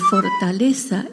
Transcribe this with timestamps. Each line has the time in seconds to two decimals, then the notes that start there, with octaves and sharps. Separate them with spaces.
0.01 D6
0.12 E6
0.22 B5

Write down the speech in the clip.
fortaleza